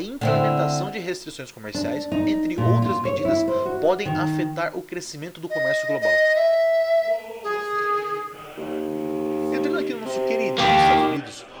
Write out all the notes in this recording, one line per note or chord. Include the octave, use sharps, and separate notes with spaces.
D3 C4 E4
D4
D#4
A#2
F4
C#5
E4
C5
F#4
D#3
D#5
D#5
E5
G#4
D#2
C3
A#3 G4
D#3